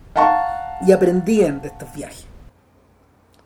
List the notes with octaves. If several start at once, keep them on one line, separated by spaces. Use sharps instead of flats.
F5 F#5 A5 A#5 C#6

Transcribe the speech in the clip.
Y aprendían de estos viajes.